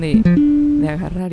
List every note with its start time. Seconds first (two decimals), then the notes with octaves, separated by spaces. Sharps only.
0.14 A3
0.25 F3
0.37 D4